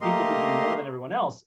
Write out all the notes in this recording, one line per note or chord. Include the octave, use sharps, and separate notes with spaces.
A3 A#3 G4 A#4 D#5 C6